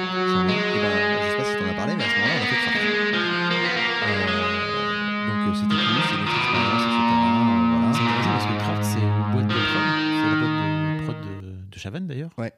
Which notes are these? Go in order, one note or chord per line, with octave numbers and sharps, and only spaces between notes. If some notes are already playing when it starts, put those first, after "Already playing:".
Already playing: F#3
G#3
A#3
B3
A#3
G#3
F3
A#3
B3
A#3
G#3
G#3
D#3
F3
D#3
A#2
B2
A#2
A#2
G#2
F3
D#3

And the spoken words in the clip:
J'en mets. Et ben, je sais pas si t'en as parlé, mais à ce moment-là, on a fait Craft. Euh, donc euh, c'était cool, c'était notre expérience, etc. euh, voilà. C'est intéressant parce que Craft, c'est une boîte de prod. C'est la boîte de prod de, de Chavannes d'ailleurs, Ouais.